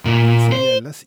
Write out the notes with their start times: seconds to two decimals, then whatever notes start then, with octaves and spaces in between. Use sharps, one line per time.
0.05 A#2
0.52 C5